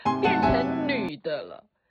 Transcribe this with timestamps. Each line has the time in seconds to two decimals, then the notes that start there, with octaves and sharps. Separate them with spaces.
0.05 C3 G#5 C6
0.24 F#3 A3 F#5 A5
0.43 C3 E5 G#5